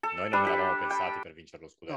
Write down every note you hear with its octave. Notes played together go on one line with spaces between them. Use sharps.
A4
G3 D4
G4
G5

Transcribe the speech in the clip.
Noi non eravamo pensati per vincere lo scudetto.